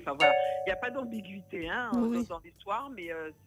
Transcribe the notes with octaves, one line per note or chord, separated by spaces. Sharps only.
C#5 D5 F#5 C#7 F7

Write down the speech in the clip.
Enfin voilà, il n'y a pas d'ambiguïté hein, dans- Oui. dans, l'histoire, mais euh,